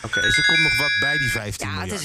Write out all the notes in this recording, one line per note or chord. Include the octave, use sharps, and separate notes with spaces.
F#6
G#6
C7
G#6
D7